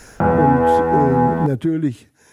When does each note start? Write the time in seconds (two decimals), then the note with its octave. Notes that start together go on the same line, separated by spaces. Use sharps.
0.20 E2